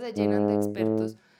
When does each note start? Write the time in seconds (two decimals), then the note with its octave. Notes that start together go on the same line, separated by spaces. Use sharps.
0.17 G#2
0.78 A2